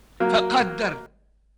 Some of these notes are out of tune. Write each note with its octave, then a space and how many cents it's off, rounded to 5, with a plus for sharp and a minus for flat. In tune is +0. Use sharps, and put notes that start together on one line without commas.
F#3 +0 A#3 +0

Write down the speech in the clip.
Fekadar.